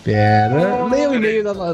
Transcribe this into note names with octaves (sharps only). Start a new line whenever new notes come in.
F#5
B3